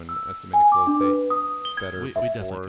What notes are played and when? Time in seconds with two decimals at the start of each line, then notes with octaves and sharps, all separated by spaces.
0.09 E6
0.54 G#5
0.72 D6
0.87 D4
1.01 B4
1.30 D#6
1.65 G7
1.77 G#6
2.16 E5